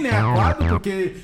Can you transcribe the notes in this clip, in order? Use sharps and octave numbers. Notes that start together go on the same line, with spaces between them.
G#2
A2
B2
A2
E2
E2
F2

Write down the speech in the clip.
né, a quadra, porque